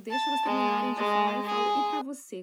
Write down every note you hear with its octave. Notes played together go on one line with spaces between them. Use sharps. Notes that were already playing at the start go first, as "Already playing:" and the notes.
A5
G#3
G#3
G#4